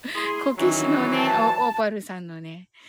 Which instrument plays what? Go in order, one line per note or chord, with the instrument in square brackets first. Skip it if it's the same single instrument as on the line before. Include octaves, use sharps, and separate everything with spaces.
[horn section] E4 G#4 [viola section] C6
[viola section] D#3 C#4 [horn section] E3 F#3
[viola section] A5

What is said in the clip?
こけしのね、オーパルさんのね、